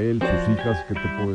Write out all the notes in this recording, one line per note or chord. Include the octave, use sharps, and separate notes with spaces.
F3 C4 F#4 D5
G4 G#5
G3 E4 G6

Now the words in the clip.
él, sus hijas, ¿qué te puedo